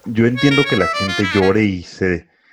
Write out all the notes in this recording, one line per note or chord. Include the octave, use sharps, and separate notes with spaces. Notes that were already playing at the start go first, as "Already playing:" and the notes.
C#5
A#4
C#5
E5
D5
F4
E4
D4
C#4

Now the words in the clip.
Yo entiendo que la gente llore y se,